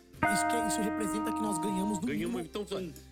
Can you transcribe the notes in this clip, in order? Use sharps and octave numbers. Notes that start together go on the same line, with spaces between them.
D#4 F5 F#6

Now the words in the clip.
Isso, que, isso representa que nós ganhamos no ganhamos mínimo então um,